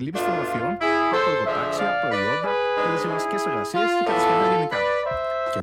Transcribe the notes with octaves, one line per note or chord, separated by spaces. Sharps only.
B2 A3 D4 F4
E4 G#4
A4 C5
D3 F3 G#3 D4 C5 E5
D5 F5
B4 D5
G#4 B4
G#2 G#3 D4
E4 G#4
F4
A2 E3 B3 F4 A4
B4 D5
C5 E5